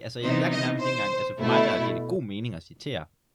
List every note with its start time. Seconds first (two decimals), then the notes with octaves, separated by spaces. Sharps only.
0.23 C3 E3 B3 D#4 C5
0.52 D#5
0.82 C5
1.40 B2 A3 E4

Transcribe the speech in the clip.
Altså, jeg, jeg kan nærmest ikke engang... Altså, for mig der giver det god mening at citere